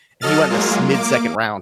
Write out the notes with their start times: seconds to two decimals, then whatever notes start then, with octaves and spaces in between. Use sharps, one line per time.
0.21 F#3 A4 D#5 F6 A6
0.50 F#3 G#3 A#3 F4
0.91 A#3 D6